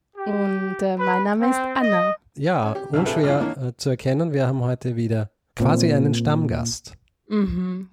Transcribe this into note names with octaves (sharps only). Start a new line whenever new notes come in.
G4
B4
C4
D#5
C#4
G4
C2 F#2 D4
C3 F4 G#4 A4 B4 E5
G#1 G2 C3 E3 F4
D#3 E3 A#3 D4 C#5
A#2 C4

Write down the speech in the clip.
Und äh, mein Name ist Anna. Ja, unschwer äh, zu erkennen. Wir haben heute wieder quasi einen Stammgast. Mhm.